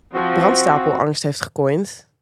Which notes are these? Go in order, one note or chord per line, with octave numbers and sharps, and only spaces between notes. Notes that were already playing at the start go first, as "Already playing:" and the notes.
F3 C4 F#4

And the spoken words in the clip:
brandstapelangst heeft gecoind.